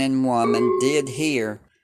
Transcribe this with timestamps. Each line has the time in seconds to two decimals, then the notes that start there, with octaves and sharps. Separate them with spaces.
0.44 G#4
0.56 F#4
0.67 G4